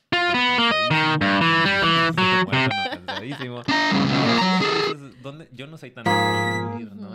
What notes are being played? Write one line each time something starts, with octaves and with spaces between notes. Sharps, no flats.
F4
B3
A#3
D#5
D#3
G2
E3
G3
E3
F#3
C3
G5
D4 A#5
G2 C#3
C#2 B2
A#2 G#4
F#3 A#5
G#4 A4
G#2 F3 A#3 G#4 B6